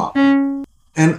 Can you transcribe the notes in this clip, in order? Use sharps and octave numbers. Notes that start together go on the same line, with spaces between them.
C#4